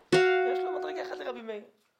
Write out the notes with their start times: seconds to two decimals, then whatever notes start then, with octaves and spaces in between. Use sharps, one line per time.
0.12 F#4 F5